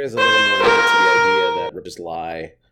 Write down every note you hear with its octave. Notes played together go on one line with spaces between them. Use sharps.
C5
A#4